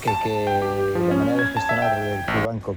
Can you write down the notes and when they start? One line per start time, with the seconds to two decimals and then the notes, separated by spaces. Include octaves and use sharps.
0.08 A5
0.47 G5
0.62 G4
0.95 F3
1.11 C#4
1.39 G#6
1.57 A5
1.69 E5
1.82 G5
2.28 A1